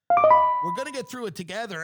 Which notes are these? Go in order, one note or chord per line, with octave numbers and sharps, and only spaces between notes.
F5
D6
D#5
B5